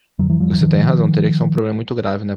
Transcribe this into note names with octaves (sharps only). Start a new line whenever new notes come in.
F2 D3 E3 F#3
E3 F#3
F3 G3
E3 F#3
D#3 F3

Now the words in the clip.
Você tem razão, teria que ser um problema muito grave, né?